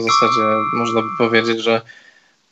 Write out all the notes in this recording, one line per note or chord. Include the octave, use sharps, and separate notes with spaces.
C#6 D6 E6 C7 D7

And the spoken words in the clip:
W zasadzie można by powiedzieć, że